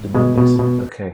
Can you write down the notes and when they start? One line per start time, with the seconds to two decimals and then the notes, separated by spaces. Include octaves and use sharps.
0.15 B2 G#3
0.38 B2
0.59 B2